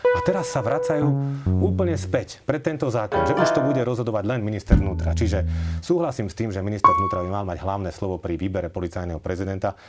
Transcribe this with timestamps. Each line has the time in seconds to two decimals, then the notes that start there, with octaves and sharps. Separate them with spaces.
0.05 B4
1.02 C#3
1.46 F#2
3.12 C#3 G3 C#4
3.37 E3 D#4 F4 D5
4.72 E2 D4
6.84 C#6